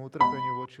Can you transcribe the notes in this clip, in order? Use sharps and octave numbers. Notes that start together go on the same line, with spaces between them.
B5